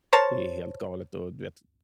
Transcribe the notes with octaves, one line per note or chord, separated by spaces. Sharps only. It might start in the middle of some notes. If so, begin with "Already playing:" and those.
A#4 C5 C#5 A5